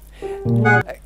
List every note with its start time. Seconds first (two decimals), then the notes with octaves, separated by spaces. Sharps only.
0.22 G4
0.45 A#2
0.65 G#4 F#5